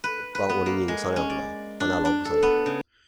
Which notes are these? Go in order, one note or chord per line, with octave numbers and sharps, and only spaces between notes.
B4
B4
B3
A#3
G#3
C#4
D5
D4
D4
A4
B3
C#3